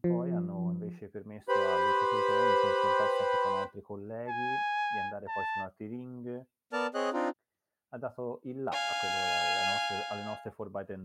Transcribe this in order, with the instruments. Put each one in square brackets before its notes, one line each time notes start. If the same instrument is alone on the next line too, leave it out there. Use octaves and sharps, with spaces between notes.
[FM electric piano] F3
[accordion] G4 B4 C5 B5
[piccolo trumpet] G#5
A5
[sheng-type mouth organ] B3 A#4 D5 A5 F6
C4 G#4 C#5 D#5 F#6
C4 D4 D#4 F4
[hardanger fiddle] F5 G#5